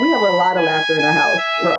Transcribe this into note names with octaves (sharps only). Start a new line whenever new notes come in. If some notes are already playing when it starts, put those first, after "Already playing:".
Already playing: B5
G#5
G#5
E5